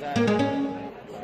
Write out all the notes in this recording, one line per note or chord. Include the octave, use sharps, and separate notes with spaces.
A#3
G#3
C#4